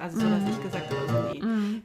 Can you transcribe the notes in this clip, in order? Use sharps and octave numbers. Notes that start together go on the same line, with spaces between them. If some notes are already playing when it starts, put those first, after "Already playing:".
D#3
C#3
D#3
C#3
A#2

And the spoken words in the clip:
Also so, dass mhm. ich gesagt habe, also nee, mhm.